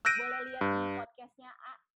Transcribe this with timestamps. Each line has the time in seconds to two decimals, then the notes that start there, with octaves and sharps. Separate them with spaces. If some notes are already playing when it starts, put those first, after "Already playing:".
0.05 E6 F#6 G6 A#6 D7 D#7
0.61 G2